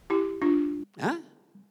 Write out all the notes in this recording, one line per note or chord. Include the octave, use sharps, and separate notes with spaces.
E4 G4
D4 F4